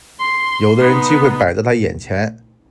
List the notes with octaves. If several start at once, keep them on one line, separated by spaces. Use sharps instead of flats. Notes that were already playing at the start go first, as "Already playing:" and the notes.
C6
B3 D#4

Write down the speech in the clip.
有的人机会摆在他眼前，